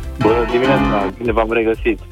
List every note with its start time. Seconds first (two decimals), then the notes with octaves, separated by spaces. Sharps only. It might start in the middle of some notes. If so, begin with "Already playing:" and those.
0.21 E3 A5 A#5
0.48 F#4 B4 F5
0.63 C#3 G#3 D4 C5
0.85 D3